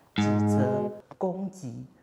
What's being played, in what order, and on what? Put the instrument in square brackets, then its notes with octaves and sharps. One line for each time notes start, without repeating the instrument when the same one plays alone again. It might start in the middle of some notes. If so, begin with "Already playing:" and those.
[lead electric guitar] G#2 [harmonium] G#3
[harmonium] G#3
B2